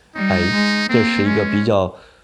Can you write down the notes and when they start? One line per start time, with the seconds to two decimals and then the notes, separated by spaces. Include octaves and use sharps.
0.16 G3 D#4
0.52 G#3
0.89 A#3 C4
1.26 G#3 C#4